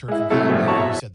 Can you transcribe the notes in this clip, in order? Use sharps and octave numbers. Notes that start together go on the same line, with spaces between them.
G#3 E4
C3 F#3 A3 E4 A4
G2 B2 F3 G#4 E5
E4 F#4 C#5 A5 A#5
E5